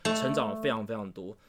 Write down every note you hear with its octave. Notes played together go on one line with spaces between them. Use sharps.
A3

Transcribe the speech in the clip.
成长了非常非常多。